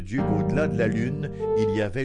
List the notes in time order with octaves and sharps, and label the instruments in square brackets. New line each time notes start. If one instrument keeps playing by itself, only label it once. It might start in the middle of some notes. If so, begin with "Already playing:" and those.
[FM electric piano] G#1 G#2 D#3 [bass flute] F#3 [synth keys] G3 A#3
[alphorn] A4